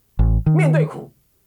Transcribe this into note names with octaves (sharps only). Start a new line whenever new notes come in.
A1
D#3